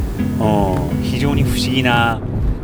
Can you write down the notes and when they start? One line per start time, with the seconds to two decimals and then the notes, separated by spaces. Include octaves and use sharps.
0.19 F#2 C#3 G#3 B3
0.43 E3 G#3
0.67 D3 F#3
0.90 F#2 C#3 G#3 B3
1.62 F#2
1.67 C#3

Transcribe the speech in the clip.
うん、非常に不思議な、